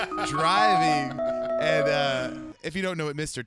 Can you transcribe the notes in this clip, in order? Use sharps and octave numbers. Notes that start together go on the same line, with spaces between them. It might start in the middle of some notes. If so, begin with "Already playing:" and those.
Already playing: F#4
D#4 D#6
D#4 C#6
D#4 F#5
B3
D#5
B3
E5
F#4
B3 E5
D#5
B3 C#5
D#5
B3
D#4